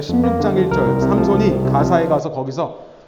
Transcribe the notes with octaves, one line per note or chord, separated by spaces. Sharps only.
F2
A#3
D3
F3
C2 A#4
C2
C3
F3
C2
C2
C3
F3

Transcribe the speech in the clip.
16장 1절. 삼손이 가사에 가서 거기서